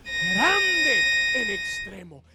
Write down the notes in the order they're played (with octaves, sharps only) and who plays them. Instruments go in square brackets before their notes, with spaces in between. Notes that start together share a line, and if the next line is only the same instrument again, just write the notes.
[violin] A#6 D#7